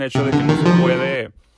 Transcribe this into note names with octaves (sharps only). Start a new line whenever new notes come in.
C3
D3
D#3
F3